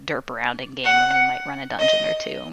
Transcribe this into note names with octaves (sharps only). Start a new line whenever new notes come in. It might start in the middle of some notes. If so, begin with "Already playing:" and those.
F#5
D#5